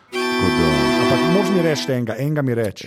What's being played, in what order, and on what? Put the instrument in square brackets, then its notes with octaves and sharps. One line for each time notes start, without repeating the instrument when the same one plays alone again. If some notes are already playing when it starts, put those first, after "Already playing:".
[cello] B3 E4 [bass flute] F#4 [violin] G5 A5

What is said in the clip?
Da, Ampak moraš mi reči enega, enega mi reči.